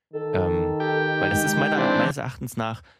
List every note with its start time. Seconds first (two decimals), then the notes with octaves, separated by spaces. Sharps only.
0.13 D#3 A4
0.80 G4
1.31 G#3
1.78 E3 C4 D4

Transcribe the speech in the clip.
Ähm, weil das ist meiner, meines Erachtens nach